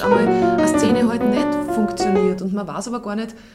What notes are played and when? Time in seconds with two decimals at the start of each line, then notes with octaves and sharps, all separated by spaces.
0.04 B4
0.11 A#2 F#3 A#4
0.26 F#4
0.42 F4
0.58 D#4
0.74 D4
0.89 B3
1.21 B3
1.37 D4
1.68 F4
2.00 F#4
2.15 G#4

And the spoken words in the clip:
einmal eine Szene genau. halt nicht funktioniert und man weiß aber gar nicht,